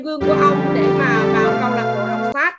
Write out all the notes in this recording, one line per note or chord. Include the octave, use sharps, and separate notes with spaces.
F2 D3 G3 G4
G4
A4
B2 A3 F5
F5